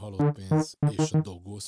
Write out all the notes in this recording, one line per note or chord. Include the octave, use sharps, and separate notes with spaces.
D3
D#3
D3
D#3
D#3